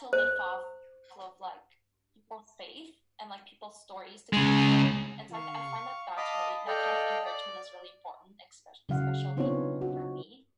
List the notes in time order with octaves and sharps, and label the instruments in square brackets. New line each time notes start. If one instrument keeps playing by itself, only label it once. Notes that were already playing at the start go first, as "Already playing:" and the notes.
[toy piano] C5
[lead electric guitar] C#3 G#3
[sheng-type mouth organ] F5 C#6
D#5 F5 A5 B5 D6 D#6
A4 D5 D#5 F5 G5
D5
[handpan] C#3 F#3 F5 F#5
B3 C4 D4 D#4 F4 C#5
F#4